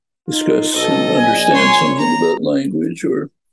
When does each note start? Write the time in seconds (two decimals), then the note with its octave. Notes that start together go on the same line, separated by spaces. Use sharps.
0.29 D#4 F4
0.74 B1 A4 D#5
1.16 A#1 G#5
1.53 C#5 C6
1.99 A#5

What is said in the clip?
discuss and understand something about language, or